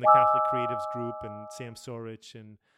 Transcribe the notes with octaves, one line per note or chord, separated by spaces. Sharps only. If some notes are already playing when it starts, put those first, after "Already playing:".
D#5 G#5 D6 E6